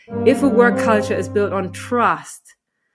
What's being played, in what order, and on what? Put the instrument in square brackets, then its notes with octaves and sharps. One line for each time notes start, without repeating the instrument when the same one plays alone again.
[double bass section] G2 A#3
G3
G2 C4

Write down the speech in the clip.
If a work culture is built on trust,